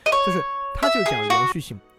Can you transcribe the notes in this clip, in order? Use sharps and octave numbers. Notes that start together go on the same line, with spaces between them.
D#5
C#5
E5
G#4
F#4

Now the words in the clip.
就是他就是讲连续性，